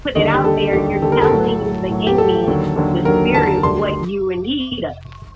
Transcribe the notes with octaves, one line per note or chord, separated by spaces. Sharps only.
D#2 D3 G3 D#5
G4
D#2 D3 G3 A4
D#2 D3 G3 G4
D#2 D3 G3 A4
A#4
A4
A2 F#3
A2 F#3
A2 F#3
G4
A2 F#3 A4
D#2 D3 F#3
D#2 D3 F#3
D#2 D3 F#3 A#4
D#2 D3 F#3 A5
D2 D3 G3 C6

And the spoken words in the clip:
Put it out there. You're telling the enemy, the spirit, what you in need of,